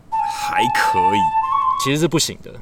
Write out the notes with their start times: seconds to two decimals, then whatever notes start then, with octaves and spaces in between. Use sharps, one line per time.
0.12 A5
0.20 G#5
0.61 A5
1.42 C6
1.52 C#6
1.62 C6
1.72 C#6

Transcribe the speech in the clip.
还可以，其实是不行的。